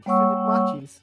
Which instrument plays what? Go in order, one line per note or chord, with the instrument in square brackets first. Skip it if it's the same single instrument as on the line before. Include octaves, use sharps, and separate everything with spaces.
[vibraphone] G3 A#3 C#5 F#5 C#6 E6